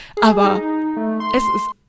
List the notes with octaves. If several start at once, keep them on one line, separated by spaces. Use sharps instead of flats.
G#4
D#4
A3
C6